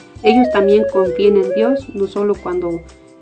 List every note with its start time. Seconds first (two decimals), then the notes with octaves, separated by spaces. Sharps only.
0.24 F#5
0.44 D#5
0.63 C#5
0.78 C#5
0.93 C#5
1.06 B4
1.22 A4
1.41 B4
1.50 C#5